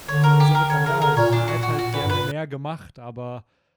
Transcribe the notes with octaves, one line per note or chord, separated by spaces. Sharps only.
D3 C#5
A#4
G4
A#4
D3 C#5
C#3 A#4
D3 A#4
A#2 C#5
A#2 D4
F#4
A#2 F#4
F#4
A#2 B4
G2
A#2 B4